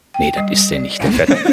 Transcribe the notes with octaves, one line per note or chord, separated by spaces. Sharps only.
G5
G3
D5